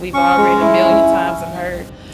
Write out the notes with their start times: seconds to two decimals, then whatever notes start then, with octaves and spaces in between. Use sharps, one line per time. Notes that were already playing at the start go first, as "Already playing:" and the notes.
0.14 C#4 C#6
0.38 G#3
0.61 E4
0.85 C#4